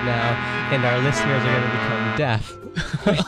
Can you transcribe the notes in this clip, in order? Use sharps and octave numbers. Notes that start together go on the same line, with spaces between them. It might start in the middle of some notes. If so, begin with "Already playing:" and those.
Already playing: B2 G#3
E4
G#4
F#4
A2 G#3 E4
D4
C#4